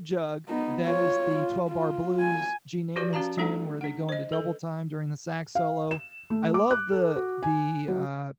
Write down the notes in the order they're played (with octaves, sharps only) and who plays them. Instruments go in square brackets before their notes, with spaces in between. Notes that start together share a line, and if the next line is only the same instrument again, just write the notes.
[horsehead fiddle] B3 D#4
F4 C#5
F4
F4
G#5
[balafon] F3 F#4 G4 B4 D5
C#4 F#4 F5 A5 A#5
G3 A3 D4 D#4 A4 F#5
D4 F#5
C5 D#5
A4 B4
[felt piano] F5
E7
A3
D6
F#6
A4
F#4
G#5
F#3